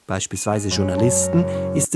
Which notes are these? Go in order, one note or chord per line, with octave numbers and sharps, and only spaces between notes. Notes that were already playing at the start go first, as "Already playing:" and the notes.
D#7
G#3
F#2
A5
A#4
F#1
C#4